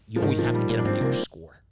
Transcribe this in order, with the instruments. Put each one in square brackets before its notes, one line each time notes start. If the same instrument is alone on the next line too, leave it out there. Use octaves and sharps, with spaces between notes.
[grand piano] F3
[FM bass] G#2 [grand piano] D#3
[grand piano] F3
[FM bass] A#2
[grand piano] G3
[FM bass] A#2 [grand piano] A#3
[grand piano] D4
[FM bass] G#2 [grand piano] C4
[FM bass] C3 [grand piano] A#3